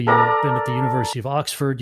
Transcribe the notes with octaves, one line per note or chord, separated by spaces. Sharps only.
A4 A#4 D5 A#5